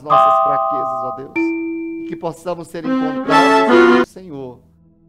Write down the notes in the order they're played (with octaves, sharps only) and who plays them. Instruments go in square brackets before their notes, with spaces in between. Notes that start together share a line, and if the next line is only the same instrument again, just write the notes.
[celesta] E5 G5 C6 D6 D#6
E4 D7
[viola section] C4
C#4 A4 E5 A5
B3 F4 F#4